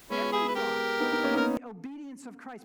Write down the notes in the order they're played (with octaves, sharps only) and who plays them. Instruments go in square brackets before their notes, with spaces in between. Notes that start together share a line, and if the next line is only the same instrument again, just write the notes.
[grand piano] G#3 B3 [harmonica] C#4 E4
[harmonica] E4 G#4
B4
G4 A#4
[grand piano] B3 D#4
B3 D#4
A#3 C#4
[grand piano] B3 D#4 [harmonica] A#4